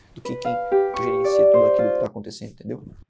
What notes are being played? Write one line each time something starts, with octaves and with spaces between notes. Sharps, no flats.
B4
F5
G4
C#6
D5
C5
F4